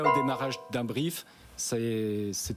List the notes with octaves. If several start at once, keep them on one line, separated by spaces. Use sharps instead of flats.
A#4 B4 E5 F#5 B5 C6